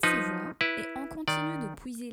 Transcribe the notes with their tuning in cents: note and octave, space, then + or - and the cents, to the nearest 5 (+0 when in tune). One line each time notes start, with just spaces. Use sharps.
F3 +0 D#4 +0 B4 +0
E4 +0 B4 -15
D#3 +0 D5 +0